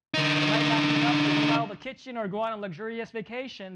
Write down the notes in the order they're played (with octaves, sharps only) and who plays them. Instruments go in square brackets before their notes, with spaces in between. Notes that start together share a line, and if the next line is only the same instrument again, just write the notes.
[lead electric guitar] D3 D#4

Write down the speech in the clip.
It might not be enough to remodel the kitchen or go on a luxurious vacation.